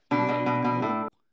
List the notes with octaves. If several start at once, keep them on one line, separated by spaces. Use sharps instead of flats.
B2 D4
B2
B2
B2
A2